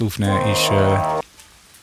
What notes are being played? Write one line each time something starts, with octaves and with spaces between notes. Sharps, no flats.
D#2 D#3 C4
E4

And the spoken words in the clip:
aufnehmen, ist äh,